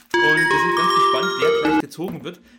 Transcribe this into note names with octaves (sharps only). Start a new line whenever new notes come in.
F4
A#6
G4
D6
D6
F6
A#4
D#4